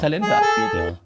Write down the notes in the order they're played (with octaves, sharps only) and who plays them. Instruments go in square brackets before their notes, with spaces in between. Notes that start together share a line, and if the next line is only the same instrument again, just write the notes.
[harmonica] G#4
A4